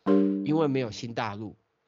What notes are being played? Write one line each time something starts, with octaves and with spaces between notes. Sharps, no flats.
G3 D4 G4 A#4 C#5